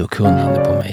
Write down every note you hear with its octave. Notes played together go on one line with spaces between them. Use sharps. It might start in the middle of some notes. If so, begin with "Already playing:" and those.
C#3 F#3 F5
C#5
D5